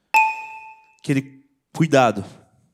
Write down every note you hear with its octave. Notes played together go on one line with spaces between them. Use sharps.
A5 D#7